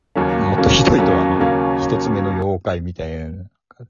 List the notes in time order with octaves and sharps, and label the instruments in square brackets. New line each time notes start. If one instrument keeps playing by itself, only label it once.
[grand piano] D#2 C#3 F#3 A#3 C#4
D#2 C#3 F#3 A#3 C#4
D#2 C#3 F#3 A#3 C#4
D#2 C#3 F#3 A#3 C#4